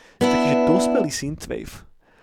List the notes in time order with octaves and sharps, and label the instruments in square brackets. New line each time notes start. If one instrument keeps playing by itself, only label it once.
[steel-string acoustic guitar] B3 D4 E4